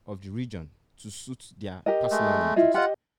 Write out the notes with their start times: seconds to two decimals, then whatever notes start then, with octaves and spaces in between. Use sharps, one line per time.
1.86 G4 A#4 D#5
2.11 G#3 A3
2.56 E4 F4 D#5
2.74 F4 G4 D#5 F#5